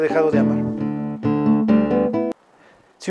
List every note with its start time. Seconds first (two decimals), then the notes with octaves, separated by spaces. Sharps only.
0.10 D4 G4
0.32 E2 B2 A3 D4
0.78 D2 D3
1.23 D2 D3
1.46 A3
1.68 D2 D3 G3
1.90 G3 B3
2.13 B3 E4